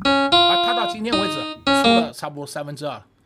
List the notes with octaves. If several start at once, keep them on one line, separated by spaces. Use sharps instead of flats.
C#4
F4
D#4
C#4
A#3